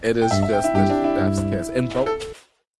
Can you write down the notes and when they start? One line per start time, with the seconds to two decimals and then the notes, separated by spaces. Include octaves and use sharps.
0.21 G5
0.31 G2 E5
0.43 E5
0.53 G5
0.64 E4
0.74 G2 G4
0.90 D4
1.04 E4
1.18 G2
2.06 A4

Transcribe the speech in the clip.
It is just the chef's kiss in both.